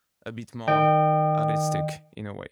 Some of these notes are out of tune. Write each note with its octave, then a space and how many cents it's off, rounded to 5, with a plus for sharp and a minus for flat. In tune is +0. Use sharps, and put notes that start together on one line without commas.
D#3 -10 D#5 -40 G5 -5